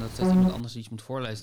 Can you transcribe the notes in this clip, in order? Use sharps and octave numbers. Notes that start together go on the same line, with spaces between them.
F#3